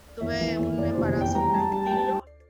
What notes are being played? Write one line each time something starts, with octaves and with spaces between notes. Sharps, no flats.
E2 E5
E3
E2
E2 D5
F1 C5
E2
G5
G3 A#5
G3 A5
G3 A5
G5
G3 A5